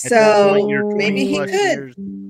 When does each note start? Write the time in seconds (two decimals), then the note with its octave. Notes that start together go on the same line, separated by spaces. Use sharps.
0.15 G#3
1.04 G3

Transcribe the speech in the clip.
At that point, So you're maybe he could. years-